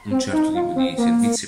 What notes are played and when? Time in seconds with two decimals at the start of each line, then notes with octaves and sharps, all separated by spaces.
0.11 C4
0.33 D#4
0.55 F4
0.76 C4
0.98 A#3